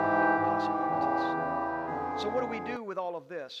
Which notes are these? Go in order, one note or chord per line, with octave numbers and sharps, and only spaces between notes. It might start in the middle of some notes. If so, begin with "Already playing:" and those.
Already playing: G#2 E3 G4
G#2 E3
E2 C#3 E3
E2 C#3 E3
F2 D3 G#4
F2 D3